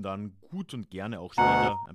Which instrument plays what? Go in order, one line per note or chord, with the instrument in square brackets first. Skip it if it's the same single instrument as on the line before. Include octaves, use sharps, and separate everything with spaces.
[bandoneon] D2 B2 F#5 [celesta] A#5